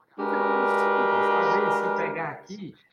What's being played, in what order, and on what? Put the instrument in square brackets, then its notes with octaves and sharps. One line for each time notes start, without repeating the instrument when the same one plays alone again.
[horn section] G#3 D4 F#4 G4 A#4 B4